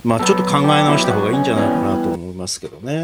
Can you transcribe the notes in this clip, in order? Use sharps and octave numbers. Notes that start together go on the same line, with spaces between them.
B2 F#3 B3 A4
G4
B2 F#3 B3 E4
G4
F#4
C#4
E3 G3 B3 C#4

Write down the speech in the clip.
まあ、ちょっと考え直した方がいいんじゃないかなと思いますけどね。